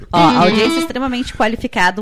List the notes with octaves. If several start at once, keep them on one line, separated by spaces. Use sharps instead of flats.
D#4
B3
G#3
A3
E4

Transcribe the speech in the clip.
Ó, audiência extremamente qualificada.